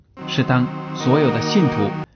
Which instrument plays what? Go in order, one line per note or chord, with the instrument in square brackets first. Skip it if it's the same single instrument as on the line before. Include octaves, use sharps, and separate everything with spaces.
[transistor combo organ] D#3 F#3 C4
D#3 A#3 D#4 F#4 A#4
D#3 F#3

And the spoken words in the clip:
是当所有的信徒